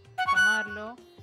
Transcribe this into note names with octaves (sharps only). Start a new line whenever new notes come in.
F#5
C#6
F#6